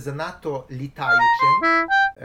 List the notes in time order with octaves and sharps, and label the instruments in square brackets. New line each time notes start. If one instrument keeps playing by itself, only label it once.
[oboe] F5
A#5
C6
E4
G5